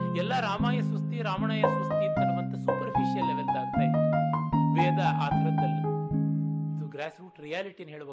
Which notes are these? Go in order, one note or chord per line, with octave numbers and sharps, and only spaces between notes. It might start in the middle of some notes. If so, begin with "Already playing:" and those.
Already playing: C3 F3 G#3 C5
D#3 G#3 C4
D#3 G#3 C4
C5
D#5
C3 G3 C4 F5
C5
C3 G3 C4 G#5
A#5
G#5
D#3 A#3 C#4 F5
D#5
F5
C6
D#3 A#3 C#4 A#5
G#5
G#5
D#3 G#3 C#4 G5
G5
G#4
D#3 G#3 C#4